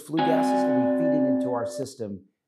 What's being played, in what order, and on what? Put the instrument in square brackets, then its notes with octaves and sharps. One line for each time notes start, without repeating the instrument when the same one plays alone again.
[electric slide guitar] C4 F#4 G#5 [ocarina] D5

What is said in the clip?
flue gases and we feed it into our system